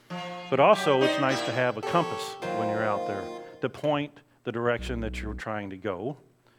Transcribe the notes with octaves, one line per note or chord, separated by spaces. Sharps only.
F3
F#3 G4
D#4 C5 D5
A#2 E4 G4
B3 G4 A4 A#4 C#5
D#3 F3 F#3 A#3 F4 C5 G5
B1